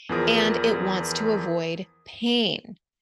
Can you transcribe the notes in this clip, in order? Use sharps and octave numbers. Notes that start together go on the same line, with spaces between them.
E2 E3 F3 G#4 A#4 D#6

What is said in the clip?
and it wants to avoid pain.